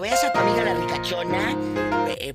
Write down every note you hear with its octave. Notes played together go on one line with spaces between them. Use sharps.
C5 F5
A#2 F3 A#4 D#5
G#2 F3
G#4 C5
F4 A#4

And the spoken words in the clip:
veas a tu amiga la ricachona eh,